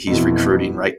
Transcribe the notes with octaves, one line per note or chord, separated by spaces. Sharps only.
F2 B2 E3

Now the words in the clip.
he's recruiting right